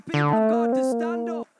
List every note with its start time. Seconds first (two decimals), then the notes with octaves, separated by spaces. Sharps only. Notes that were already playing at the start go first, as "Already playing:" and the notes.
0.14 D3
0.33 A3
0.53 A#3
0.72 C4
0.92 A#3